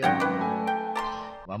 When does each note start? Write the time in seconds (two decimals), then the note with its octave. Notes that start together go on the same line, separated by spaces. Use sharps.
0.02 G#1 F#2 C#5 F#5 G5 A#6
0.20 B4 D5
0.40 A3 G#5
0.67 G5
0.95 D5 A#5 C6